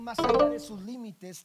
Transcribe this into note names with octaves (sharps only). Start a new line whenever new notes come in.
E4
B3
A#3
C4
D4